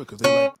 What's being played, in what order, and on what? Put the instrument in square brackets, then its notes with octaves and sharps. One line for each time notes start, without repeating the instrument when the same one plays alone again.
[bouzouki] C#4